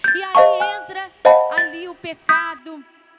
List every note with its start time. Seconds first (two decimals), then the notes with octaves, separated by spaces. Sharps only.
0.04 G6 A6
0.35 C5 D#5 F5 A5 C#6
0.60 G#5 F#6
1.25 C5 D#5 F5 F#5 A5 B5
1.58 A6
2.29 D#6 G6 B6